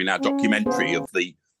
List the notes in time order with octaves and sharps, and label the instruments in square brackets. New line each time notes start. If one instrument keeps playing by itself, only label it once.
[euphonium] C#4
[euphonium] C#3 [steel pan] B3 G#4 C5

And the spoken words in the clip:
in our documentary of the